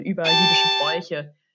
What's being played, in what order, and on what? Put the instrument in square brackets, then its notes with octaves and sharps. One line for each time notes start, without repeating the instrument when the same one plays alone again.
[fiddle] G4 A5